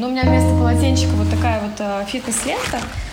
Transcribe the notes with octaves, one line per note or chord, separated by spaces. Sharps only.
F2 D#4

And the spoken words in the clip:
Но у меня вместо полотенчика вот такая вот э, фитнес-лента,